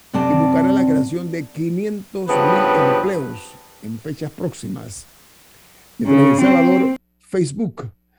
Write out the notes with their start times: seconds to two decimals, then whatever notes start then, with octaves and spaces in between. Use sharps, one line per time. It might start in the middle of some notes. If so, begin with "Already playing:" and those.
0.13 F#2 C3 C4 D5 A5
2.28 G2 C#3 F3 B3 B4
6.07 C#3
6.40 C4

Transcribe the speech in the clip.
y buscará la creación de 500 mil empleos en fechas próximas. Mientras en El Salvador, Facebook